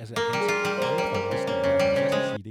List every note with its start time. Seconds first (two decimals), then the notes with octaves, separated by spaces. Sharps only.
0.16 A#3 A#4
0.33 G3
0.40 G#4
0.48 F4
0.65 G3
0.78 A#3 C5
0.90 A#4
0.98 G3 C5
1.14 G3 A#4
1.30 C#3 C5
1.47 A#3 C#5
1.63 C#3 C#5
1.79 G3
1.95 C#3 C5
2.12 G#3 C5